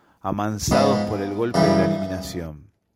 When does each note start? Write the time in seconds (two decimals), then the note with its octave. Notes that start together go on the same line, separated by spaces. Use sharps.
0.71 G#2 F3 G#3 B3
1.54 F#2 C#3 E3 G3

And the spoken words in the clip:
amansados por el golpe de la eliminación.